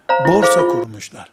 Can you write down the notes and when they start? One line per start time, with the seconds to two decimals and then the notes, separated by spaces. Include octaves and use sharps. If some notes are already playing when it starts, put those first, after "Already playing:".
0.09 C5 F5 A#5
0.25 E4
0.42 G#4 C5 F5
0.59 F4